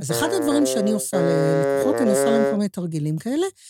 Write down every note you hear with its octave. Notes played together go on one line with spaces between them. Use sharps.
A#2
A#2
C3
C#3
G#2
A#2
C3
C#3